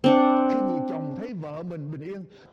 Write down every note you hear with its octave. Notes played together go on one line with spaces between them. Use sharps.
C4 D4 F#5